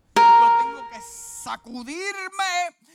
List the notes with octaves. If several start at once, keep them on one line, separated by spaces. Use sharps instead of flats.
A#4